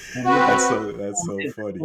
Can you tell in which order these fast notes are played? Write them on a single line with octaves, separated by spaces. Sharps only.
F#4 B4 C4